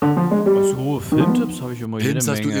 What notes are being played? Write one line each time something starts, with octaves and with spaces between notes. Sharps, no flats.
D3
F3
G#3
G3
D#3
F3
B3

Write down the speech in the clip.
Also, Filmtipps habe ich immer Films jede hast du Menge.